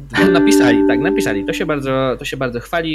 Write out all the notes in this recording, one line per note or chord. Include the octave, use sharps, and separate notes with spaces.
D4 G4